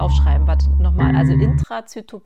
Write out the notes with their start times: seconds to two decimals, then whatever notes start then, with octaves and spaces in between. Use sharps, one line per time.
0.01 C#2
0.98 D2 C3